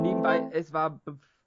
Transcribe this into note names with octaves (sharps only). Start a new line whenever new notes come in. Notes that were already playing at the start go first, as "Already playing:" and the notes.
Already playing: E3 A3 C4
C5